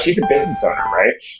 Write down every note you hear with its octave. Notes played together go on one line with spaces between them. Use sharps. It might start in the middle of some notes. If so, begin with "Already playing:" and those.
G5
A5
B5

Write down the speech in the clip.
She's a business owner, right?